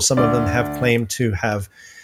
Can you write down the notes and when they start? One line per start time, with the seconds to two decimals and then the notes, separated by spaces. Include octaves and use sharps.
0.17 D2 D5